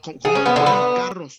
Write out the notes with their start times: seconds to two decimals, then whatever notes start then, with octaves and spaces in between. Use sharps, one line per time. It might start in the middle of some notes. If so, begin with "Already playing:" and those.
0.25 G#4
0.35 C#4
0.46 B3
0.56 D3
0.66 B3